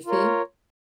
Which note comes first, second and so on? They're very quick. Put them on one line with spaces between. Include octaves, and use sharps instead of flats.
F4 A#4 C#5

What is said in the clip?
fait,